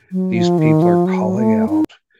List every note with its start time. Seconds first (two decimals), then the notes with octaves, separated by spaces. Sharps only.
0.12 F#3
0.35 F3
0.58 D#3
0.82 F3
1.06 F#3
1.37 A3
1.69 D#4